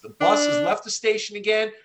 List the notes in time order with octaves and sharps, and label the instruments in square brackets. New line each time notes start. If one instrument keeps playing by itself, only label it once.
[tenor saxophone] D4